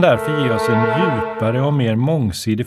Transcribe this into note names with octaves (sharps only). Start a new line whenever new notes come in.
A3 A#4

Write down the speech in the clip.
därför ge oss en djupare och mer mångsidig